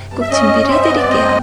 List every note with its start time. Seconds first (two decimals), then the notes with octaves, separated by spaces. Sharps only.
0.21 E5
0.29 C#4 D#5
0.63 C#4
0.69 C4 E5
0.83 D#5
0.89 B3
0.96 D5
1.09 C4 D#5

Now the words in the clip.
꼭 준비를 해드릴게요.